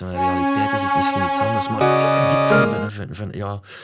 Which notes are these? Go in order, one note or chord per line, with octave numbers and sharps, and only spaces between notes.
C#4
C#3 F#4 D5 D#5
G#3 A#3 F6